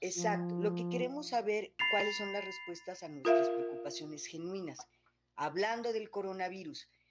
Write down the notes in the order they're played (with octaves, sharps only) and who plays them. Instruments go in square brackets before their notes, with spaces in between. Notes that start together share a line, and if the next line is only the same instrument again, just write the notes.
[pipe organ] F3
[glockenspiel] B5 A6 C7 F7
[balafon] F4 A#4 E5 F5